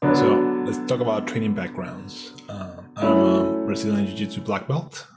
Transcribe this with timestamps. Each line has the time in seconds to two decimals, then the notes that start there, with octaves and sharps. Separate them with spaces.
0.02 D3 F#3 B3 D4
3.02 F#3 A3 C#4 E4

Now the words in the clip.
So let's talk about training backgrounds. Uh, I'm a Brazilian Jiu Jitsu black belt.